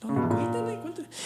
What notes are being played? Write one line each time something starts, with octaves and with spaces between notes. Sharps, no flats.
C#3
B2
E2
A#2